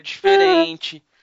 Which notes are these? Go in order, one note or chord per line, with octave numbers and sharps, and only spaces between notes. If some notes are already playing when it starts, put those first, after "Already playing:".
G4
F#4
E4